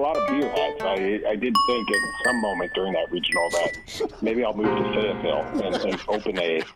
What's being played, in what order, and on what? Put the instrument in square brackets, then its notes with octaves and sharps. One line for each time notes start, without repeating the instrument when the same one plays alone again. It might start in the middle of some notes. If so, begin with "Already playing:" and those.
[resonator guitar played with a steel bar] D5
C#4
B3
A4
A3
B3
[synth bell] C#6
A#6
A6
B6
[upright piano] C2 A#2 G#3 C4 G4 A#5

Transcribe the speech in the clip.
lot of beer hats. I I did think at some moment during that regional that maybe I'll move to Fayetteville and, and open a